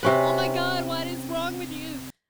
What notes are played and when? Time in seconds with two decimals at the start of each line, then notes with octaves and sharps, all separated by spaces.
0.03 C3 C#4 B4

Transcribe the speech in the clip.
Oh my god, what is wrong with you?